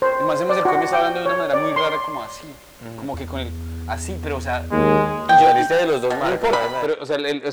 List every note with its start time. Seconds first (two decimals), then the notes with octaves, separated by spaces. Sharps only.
0.02 C5
0.49 D5
0.65 F#4
0.93 G5
1.26 C#5
1.53 D5
1.76 C6
3.14 E2
4.71 D#2 G#3
5.29 G5
6.10 B2
6.53 B5